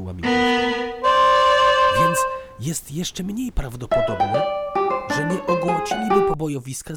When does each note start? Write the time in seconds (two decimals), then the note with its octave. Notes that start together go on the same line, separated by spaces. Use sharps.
0.23 B3 A#4
1.04 C5 D5
3.91 E5
4.08 B4
4.20 G5
4.34 D5
4.75 G4
4.90 C5
5.10 D4
5.30 C#5
5.48 C5
5.68 G#4
5.91 F#5
6.10 G4